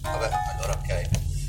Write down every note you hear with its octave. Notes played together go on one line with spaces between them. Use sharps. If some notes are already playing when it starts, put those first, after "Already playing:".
D#4 F4 G5 A#5
F#5 G#5 A5 D#6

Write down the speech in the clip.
Vabbè, allora ok.